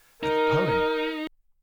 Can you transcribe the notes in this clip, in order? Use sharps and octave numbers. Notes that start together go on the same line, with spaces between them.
D#4 A#4
A#4